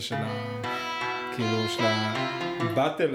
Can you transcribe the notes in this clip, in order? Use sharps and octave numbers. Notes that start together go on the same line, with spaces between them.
C#3
B3
B2 E4
B2
F4
E4
C3 F4
F3
E3